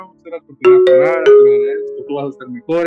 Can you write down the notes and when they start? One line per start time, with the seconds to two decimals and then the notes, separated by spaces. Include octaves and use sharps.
0.65 F#4
0.87 C5
1.26 G#4